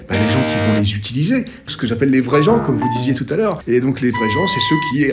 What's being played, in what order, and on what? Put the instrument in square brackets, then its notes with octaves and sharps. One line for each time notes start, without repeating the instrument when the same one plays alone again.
[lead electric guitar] A#3 D#4
[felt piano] C#6
C#2
D4
A5
B2
[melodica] B5